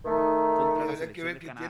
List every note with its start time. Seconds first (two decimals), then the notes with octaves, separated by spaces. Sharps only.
0.04 D#3 A3 D#4